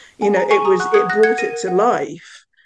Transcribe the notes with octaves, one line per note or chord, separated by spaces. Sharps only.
F#5 G#5
G#4 A#5
G#4 G#5 C#6
G#4 A#5 D#6
F#5 C#6 F#6
F#5 D#6 G#6
F#5 F#6 A#6
F#5 G#6 C#7
A#4 A#6 D#7
A#4
F#5
F#5